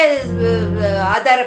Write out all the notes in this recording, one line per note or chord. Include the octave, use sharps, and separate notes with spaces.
F#1 F3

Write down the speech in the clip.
ಆಧಾರಪಟ್ಟಿದೆ? ಆಧಾರ